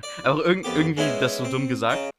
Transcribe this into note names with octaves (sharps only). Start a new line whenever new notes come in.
D5
F2 B3 G4 D6
G#3 B3 C#4 E4 C5 G#5
C4
C#3 D#5 A#5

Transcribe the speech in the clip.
Aber irg irgendwie das so dumm gesagt.